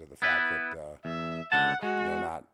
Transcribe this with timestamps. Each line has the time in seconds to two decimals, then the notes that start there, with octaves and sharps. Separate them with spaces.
0.22 B3 E4 B4
1.05 E2 E5
1.52 C#2 D3 F#5 A5
1.83 G#3 F#4